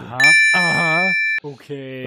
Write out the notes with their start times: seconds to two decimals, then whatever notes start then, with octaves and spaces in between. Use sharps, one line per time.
0.20 A6 D7